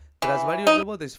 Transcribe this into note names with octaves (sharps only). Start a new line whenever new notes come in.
E3
D#4